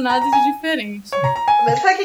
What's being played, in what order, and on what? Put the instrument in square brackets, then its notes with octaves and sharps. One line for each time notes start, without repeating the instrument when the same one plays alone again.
[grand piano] A#5
A#5
G#5
C#5
A#5
A#5
G#5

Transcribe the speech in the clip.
nada de diferente. Mas sabe